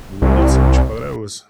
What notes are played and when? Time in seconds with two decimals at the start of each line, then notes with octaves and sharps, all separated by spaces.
0.22 C2